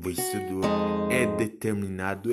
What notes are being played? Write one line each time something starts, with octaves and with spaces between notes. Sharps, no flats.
F#4
F2 G#3 D#4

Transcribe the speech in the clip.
vencedor é determinado.